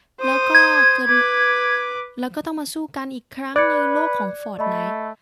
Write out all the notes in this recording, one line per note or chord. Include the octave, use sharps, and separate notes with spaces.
C5 D#6
G#6
B4 D6
B4 D5 F#6 G#6 C#7
A3 D#5 B5